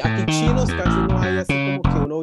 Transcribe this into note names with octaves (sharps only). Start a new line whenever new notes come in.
A2
D#3
G1
E2
A1
A#1
F#2
C#3
F1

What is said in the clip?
aquí chinos casi no hay así como que uno